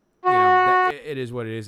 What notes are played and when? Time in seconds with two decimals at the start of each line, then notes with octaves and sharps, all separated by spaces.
0.25 F#4